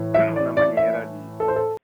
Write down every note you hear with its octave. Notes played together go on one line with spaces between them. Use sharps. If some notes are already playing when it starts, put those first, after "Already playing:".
Already playing: A2 E3
E5
D5
D5
E5
A4
C5
A4